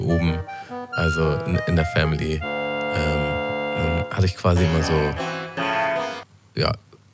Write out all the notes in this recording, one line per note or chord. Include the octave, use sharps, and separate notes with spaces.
D5
D#3
G5
B3
F6
E3
D#5
F5
G#4
D2 F5
C#3 F#3
B2 G3
E3 C4 F#4
A2 C#3 F3
A#3 B3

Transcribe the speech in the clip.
oben, also in, in der Family. Ähm, dann hatte ich quasi immer so, ja,